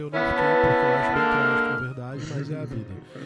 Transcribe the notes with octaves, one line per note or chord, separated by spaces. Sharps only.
B3 C#4 E4
B4 A5
D3 G#3 A#3 F6